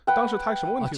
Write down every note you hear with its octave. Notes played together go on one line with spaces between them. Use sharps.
B4 F#5 G5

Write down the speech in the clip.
当时他什么问哦题呢？